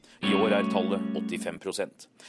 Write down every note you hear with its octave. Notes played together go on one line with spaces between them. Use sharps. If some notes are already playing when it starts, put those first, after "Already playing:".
G3 A3 C#4 F#4 C#5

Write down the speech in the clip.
I år er tallet 85%